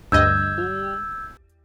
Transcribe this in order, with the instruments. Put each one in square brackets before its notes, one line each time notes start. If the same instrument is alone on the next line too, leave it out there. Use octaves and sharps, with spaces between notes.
[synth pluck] D2 G2 D#5 [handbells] E6 G6 G#6